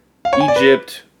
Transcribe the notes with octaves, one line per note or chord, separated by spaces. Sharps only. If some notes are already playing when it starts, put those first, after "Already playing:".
F5
C#5
G#5
D5
B4